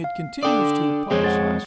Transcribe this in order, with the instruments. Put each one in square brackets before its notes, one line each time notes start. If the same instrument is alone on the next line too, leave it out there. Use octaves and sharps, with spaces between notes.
[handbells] F5
[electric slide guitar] D4 A4 D5 [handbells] G5 D6 D#6
[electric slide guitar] F2 G#3 C4 [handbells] G#4 C#5
[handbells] F#5 A6